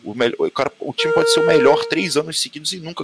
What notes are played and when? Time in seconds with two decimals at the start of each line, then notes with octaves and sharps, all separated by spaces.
0.99 A#4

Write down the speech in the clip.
O, melhor, o, cara, o time pode ser o melhor três anos seguidos e nunca